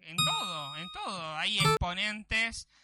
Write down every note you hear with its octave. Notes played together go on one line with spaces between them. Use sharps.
D#6
A4 D6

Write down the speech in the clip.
en todo, en todo. Hay exponentes